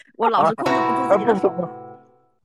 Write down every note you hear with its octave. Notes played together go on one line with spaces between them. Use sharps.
A2 C3 E4 F#4 B4 A#5